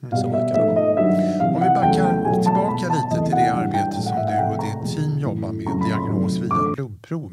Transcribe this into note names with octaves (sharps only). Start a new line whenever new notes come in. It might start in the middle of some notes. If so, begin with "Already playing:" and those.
B2 G3 F5
E5
G#2 F3 A3 E5
D#5
G2 D#3 F#3 E5
C3 E3 G3 F5
F#5
E2 C#3 F#3 A3 G5
G5
B2 F#3 A3 G#5
A5
B2 G#3 B5
A5
E2 C3 E3 A3 D#5
F#5
G5
G2 E3 G3
G5
A2 F3 G#3 G5
F#5
E5
F#5
C3 F3 A3 G5
A#5
E2 B2 G#3
A2 E3 A3
F2 C#3 F#3 A3 A#5
B5
C6
C3 D#3 F#3 A3
D3 F3 A3 D6